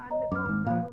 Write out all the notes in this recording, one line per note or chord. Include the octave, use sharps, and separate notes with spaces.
C#5 D#5 A#5
F#2 D6 F6
G#1 G#2
A#2 F3 F5